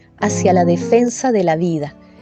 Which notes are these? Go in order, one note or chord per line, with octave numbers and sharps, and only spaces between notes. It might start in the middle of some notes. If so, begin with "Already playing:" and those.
G#2 F3 G#3 C4
A#3